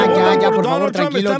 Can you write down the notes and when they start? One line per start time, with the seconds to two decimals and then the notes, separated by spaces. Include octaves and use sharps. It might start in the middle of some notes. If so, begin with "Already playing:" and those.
Already playing: A2 F#3 A4